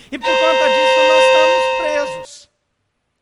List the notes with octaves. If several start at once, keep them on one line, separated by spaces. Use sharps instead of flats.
C5 A#5